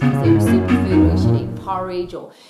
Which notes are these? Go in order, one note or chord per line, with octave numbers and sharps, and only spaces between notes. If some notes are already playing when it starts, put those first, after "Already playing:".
C#3 B3
C#3
G#2 E4
G#2
F#2 A#3
B3
F#2 D#4
E2
F#2
A#2